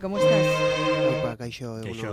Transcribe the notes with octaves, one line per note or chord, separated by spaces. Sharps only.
D#3 C5